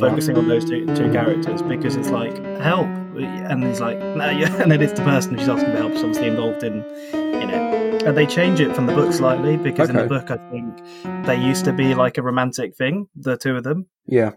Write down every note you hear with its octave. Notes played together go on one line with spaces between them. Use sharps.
D#3
E3
D3
D#3
E3
F3
D#3
C#3
G3
G3
G3
F#3
F#3
G3
G3
F#3
G3
G#3
F#3
C#4
D4
D#4
D#4
D4
D#4
B3
A#3
A3
A3
B3
C4
B3
F3
E3
F3
F#3
F#3
F#3
F#3
F#3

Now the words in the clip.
focusing on those two 2 Mhm. characters because it's like help, and he's like no, yeah, and then it's the person she's asking for help is obviously involved in in it, and they change it from the book slightly because in the book I think they used to be like a romantic thing, the two of them, Yeah.